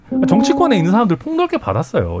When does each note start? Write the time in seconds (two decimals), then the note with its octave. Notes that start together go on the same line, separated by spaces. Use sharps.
0.11 C4
0.31 C#4